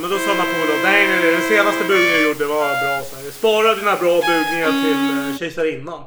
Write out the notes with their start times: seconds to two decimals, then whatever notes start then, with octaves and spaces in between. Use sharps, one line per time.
0.13 E4 C5
1.92 D5 C#6
2.61 F5
4.22 G#5
4.62 C#4